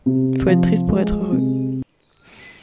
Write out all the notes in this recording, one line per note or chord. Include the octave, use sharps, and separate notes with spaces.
C3
F3
G#3
C3